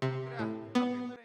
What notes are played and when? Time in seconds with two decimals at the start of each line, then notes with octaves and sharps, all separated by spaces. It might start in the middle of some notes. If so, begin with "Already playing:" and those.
0.02 C3
0.39 A2
0.75 B3